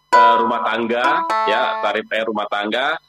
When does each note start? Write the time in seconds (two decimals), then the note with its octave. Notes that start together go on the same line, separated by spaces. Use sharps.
0.13 B4
1.04 E4
1.30 A3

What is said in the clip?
uh, rumah tangga ya tarif air rumah tangga.